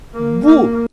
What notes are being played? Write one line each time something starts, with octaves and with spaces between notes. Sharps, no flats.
A#3
A#3